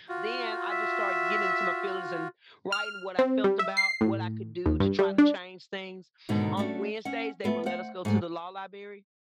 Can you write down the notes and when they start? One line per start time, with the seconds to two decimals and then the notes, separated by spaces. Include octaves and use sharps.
0.09 F4 F#4
0.71 E5
2.72 F6
3.19 C4
3.44 G3
3.59 E5
3.77 C7
4.01 A2
4.66 D#2
4.80 G2
4.99 G3
5.18 D4
6.29 D#2 G#2 B2 D3
6.57 A3 C#4 D4 F#4
7.05 C#4 F#5
7.44 A3 B3 A4
7.66 C5 F#5
8.05 G#2 F#3 A3